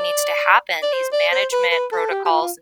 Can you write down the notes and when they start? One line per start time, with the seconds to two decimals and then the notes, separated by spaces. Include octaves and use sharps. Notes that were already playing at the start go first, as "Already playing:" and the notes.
Already playing: D5
0.83 D5
0.93 C5
1.13 D5
1.32 C5
1.53 B4
1.72 B4
1.92 A4
2.11 G4
2.25 G4
2.30 F4
2.42 F4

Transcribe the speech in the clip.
needs to happen. These management protocols